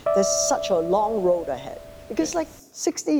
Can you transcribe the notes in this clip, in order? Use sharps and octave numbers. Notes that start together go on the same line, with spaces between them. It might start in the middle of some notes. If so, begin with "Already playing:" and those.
D5 E5